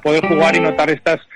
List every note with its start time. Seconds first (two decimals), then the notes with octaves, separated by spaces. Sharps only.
0.23 G3 G4
0.41 G4
0.49 C4 A4